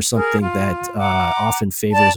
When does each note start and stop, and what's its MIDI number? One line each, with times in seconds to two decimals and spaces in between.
0.14 0.37 68
0.14 0.37 70
0.40 0.96 65
0.98 1.57 78
0.98 1.57 82
0.98 1.57 86
1.91 2.09 74
1.91 2.09 81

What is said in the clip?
something that uh, often favors